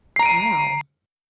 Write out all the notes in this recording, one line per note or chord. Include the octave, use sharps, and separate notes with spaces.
A#5 C7 D7 D#7